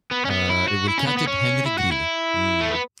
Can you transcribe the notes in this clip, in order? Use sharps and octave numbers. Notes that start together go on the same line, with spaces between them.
B3
C#4
B3
E4
F#4
E4
C#4
B3
B3
C#4
E4
F#4
E4
A3
B3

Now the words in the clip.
آه والكاتب هنري جريلي. مم.